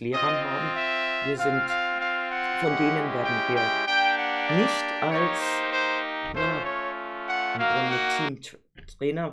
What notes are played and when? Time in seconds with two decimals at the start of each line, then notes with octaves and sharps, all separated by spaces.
0.14 C4 F4 D#5
0.46 D#5
0.76 E5
1.38 C4 F4 F5
1.69 F5
2.00 F5
2.31 F#5
2.62 G#3 C#4 E4 G4
3.24 G5
3.55 G5
3.86 A#3 D4 G4 G5
4.18 F#5
4.49 D5
5.10 A#3 D#4 G4 C#5
5.41 C5
5.72 C5
6.35 A3 C#4 F4 C5
6.65 C#5
7.27 F#5
7.58 A#3 D#4 F#4 F5
7.90 F#5